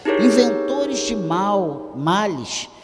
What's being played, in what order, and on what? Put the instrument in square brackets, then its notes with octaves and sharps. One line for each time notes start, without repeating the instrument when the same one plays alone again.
[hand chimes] D#4 E4 G4 G#4 A#4 C#5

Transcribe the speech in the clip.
inventores de mal, males,